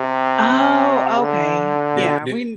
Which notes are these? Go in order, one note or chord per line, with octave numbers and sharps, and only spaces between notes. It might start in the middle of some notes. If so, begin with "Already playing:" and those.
Already playing: C3
D3